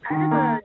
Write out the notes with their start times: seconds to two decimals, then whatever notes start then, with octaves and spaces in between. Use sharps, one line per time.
0.10 D#3
0.31 A#3